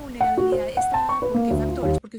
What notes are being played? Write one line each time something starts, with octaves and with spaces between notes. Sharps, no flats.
F#5
F#4
C5
F#5
A5
C#6
B4
A#3
D2
F4
D#2